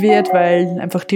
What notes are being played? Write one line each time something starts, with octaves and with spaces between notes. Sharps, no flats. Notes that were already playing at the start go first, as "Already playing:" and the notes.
Already playing: D4
F#4 F#5
F5
C#5 F#5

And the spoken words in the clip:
wird, weil einfach die